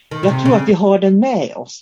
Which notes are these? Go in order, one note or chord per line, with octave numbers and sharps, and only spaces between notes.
D#3
C#3
C3
C#3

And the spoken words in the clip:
jag tror att vi har den med oss.